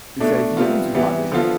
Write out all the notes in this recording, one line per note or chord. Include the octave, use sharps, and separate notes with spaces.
B2 A3 D4
C3 G3 B3 F4
C3 E3 G3 B3
D3 F3 B3 F4